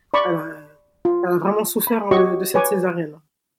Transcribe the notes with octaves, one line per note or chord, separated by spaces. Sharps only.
D5 B5 C#6 D6
F4
B5
F#4 G4 C#5 D#5 C#6
B4 C#5 G#5 D6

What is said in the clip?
elle, a, vraiment souffert hein, de cette césarienne.